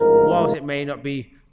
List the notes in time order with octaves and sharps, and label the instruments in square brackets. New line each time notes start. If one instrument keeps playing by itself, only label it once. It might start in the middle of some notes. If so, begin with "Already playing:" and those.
Already playing: [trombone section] A1 G#2 F3 A#4